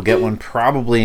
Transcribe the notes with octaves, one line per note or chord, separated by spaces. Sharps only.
F#4